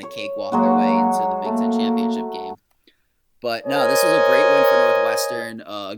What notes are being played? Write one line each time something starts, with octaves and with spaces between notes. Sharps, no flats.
C#5
F#3 G#3 A#3 F#4
A3 A#3
A#4 C5 C#5 D#5 G#5